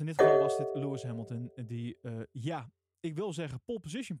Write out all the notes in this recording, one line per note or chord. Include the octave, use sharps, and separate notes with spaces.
G4 A4 C#5 D#5 E5 F#5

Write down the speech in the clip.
In dit geval was dit Lewis Hamilton, die, eh, ja, ik wil zeggen pole position